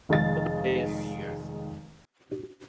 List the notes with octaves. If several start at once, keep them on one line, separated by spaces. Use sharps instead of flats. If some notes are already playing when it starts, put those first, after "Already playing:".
F1 D#3 G#3 D#5 F5 A6